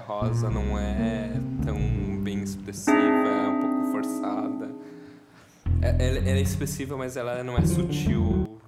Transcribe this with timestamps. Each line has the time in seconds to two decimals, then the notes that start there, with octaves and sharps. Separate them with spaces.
0.22 A#2
0.50 C2
0.98 A#3
1.34 C3
1.59 D2
1.79 A#1
1.96 G2
2.87 C4 D4 D#4 G#4 E5
5.66 E1
6.18 F#2
6.45 D3
7.57 E2 D3 E3 F#3
7.70 F3
7.89 D3
8.06 F1 E2 G3 A3
8.30 D#2 F#3